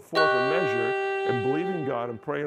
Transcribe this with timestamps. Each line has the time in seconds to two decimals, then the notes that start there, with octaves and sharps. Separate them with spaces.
0.15 G4 D#5 C#6 F#6